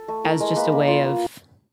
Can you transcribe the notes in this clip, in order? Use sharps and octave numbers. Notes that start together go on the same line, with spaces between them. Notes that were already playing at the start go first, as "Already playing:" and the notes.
Already playing: A4
A3
E4 A#4
G#3
A#3 B4
A#3
F4
A#3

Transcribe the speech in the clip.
as just a way of